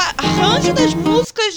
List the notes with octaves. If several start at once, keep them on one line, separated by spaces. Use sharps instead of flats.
F2 D#3 G#3 G#4
G#4
F4
F4
D#4
D#4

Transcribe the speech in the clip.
arranjo das músicas